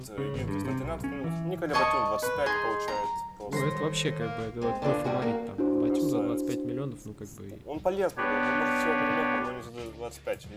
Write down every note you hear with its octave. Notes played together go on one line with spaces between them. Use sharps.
C#3
G#1
G2
C3
B1
C#4
E3
C#5 D#5 A5 C#6
B4
D#4 G#4 C6
A#5
A2 D#3 G3 C5 C6 A#6
A#3
G#3 C4
D3 E3 D4 F4
E2 A2 G3 F#4 G#4
A#3 F#4
D4 E4 F#4 C5
B3 D4 G4 B4 C#5